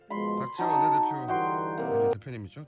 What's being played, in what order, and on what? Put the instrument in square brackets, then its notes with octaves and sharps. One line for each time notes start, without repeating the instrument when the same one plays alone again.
[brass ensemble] B2 F3 G#3 [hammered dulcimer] B5 C6
[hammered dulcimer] F#3 D#4 [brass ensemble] A5
[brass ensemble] G2 D3 E3 [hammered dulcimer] F#4 G5 C6
[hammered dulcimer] C3 A#3